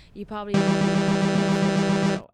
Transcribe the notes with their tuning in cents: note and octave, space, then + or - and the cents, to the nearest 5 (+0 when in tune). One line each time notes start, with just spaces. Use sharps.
E3 -20 G3 +0